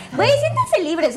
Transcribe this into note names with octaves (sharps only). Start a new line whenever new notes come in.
A#2 D5
A#2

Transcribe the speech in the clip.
Güey, siéntanse libres.